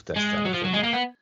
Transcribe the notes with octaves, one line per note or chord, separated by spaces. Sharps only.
G#3
F#3
F3
F#3
G#3
A#3
B3